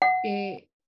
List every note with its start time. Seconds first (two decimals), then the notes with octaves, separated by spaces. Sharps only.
0.02 F#5